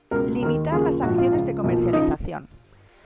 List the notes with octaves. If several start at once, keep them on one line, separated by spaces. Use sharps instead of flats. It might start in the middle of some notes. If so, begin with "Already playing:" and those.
C#2 B2 A#4
D#2 D#3 A#4
D#2 C#3 F3 G#4
A#1 G#2 F3 F#4
F4
C#2 C#3 F3
B1 A#2 F3
C#3 F3 D#4